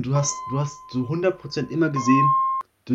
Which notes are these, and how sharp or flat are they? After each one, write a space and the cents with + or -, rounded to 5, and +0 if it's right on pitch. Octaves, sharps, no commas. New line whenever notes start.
C6 -30
C6 +25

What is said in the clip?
Du hast, du hast so 100% immer gesehen, du,